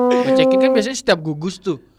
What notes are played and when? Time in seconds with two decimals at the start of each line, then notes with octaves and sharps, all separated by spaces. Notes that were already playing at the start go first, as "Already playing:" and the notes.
Already playing: B3
0.25 C4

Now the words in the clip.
Ngecekin kan biasanya setiap gugus tuh.